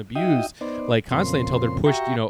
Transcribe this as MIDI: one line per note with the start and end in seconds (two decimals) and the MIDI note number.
0.15 0.46 63
0.15 0.46 66
0.15 0.46 75
0.15 0.46 76
0.15 0.46 79
0.15 0.46 87
0.61 0.91 59
0.61 0.91 63
0.61 0.91 72
0.61 0.91 74
1.11 1.77 41
1.11 1.77 46
1.11 1.77 49
1.11 1.77 60
1.11 1.77 84
1.86 2.15 66
1.86 2.15 67
1.86 2.15 76
1.86 2.15 79
1.86 2.15 82
1.86 2.15 85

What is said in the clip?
abused, like constantly until they're pushed, you know,